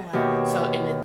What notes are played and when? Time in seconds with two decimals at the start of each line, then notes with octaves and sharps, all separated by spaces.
0.13 D#2 B2 G4 C#5 E5